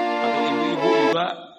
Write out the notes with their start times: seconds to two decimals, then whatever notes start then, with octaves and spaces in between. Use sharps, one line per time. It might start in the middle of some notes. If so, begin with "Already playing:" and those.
Already playing: A#3 D4 F4
0.76 C#4 E4 A4 B4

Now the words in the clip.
atau ibu-ibu juga